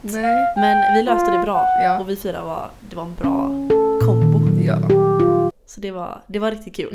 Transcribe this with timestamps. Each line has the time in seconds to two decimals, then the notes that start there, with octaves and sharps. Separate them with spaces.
0.24 F5
0.57 G5
1.07 F4
1.54 F#5
3.24 C#4
3.70 A4
4.01 A#2
4.22 D#3
4.47 F#3
4.90 G4
5.20 F4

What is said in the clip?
Nej. Men vi löste det bra. Ja. Och vi fyra var, det var en bra kombo. Ja. Så det var, det var riktigt kul.